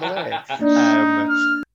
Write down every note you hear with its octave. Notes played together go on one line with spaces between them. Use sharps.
A#3 D4 D#4 D5
F6